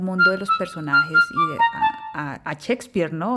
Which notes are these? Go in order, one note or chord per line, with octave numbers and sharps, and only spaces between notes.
F6
E6
F6
F6
D6
A#5
A5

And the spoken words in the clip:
mundo de los personajes y a, Shakespeare, ¿no?